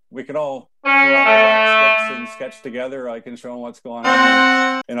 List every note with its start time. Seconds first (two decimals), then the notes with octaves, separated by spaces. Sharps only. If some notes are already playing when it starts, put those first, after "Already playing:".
0.85 C#4
1.25 A3
4.04 C4 F#5